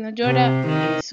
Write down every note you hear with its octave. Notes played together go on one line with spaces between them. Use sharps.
C3
D#3